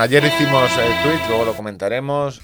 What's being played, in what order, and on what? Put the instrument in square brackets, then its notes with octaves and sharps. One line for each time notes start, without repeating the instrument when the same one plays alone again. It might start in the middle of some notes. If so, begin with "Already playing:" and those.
[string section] F2 E4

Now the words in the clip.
Ayer hicimos eh, tweet, luego lo comentaremos.